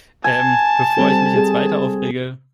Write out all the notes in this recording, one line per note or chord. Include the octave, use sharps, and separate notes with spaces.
G#5 A5
G3 C4 A4
G#4